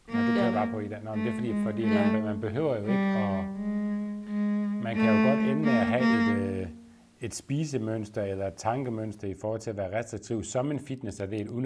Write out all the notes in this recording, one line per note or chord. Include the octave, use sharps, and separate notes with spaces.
A#3
A3
G#3
A3
G3
G#3
G#3
A3
A#3
A#3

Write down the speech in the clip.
Ja, du kører ja, bare på i det. Nå, men det er fordi, fordi ja. man, man behøver jo ikke at... Man kan jo godt ende med at have et, øh, et spisemønster eller et tankemønster i forhold til at være restriktiv som en fitnessatlet, uden